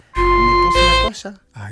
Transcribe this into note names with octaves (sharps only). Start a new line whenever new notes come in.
F#1 F4 C6
A1 C5